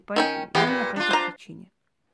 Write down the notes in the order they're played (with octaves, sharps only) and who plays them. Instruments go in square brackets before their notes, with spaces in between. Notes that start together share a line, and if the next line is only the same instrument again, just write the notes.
[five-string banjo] D#3 C#4 G5
[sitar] E3 G#3 G4 [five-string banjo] B3
[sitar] A#2
D4 F4
[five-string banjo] C5 A#5